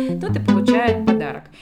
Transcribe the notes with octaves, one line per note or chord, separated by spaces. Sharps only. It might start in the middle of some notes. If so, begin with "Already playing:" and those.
Already playing: C4 C5
F3
G#2
G#3 B3 B4
B3 C4 B4
F#2 A3 A4
A3 C4 A4